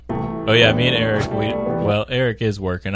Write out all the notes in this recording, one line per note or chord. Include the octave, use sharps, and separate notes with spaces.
C2 C3 E3 A3
A3
E2 D3 G3 B3
A3
C2 B2 G3
G3
A3
E2 C3 E3 G3 B3